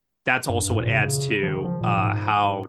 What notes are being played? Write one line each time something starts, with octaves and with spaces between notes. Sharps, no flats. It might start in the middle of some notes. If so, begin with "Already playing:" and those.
G2
G2
G#2
A#2
C3
C#3
F3
D#3
F3
A#2
G#2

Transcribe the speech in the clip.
that's also what adds to uh, how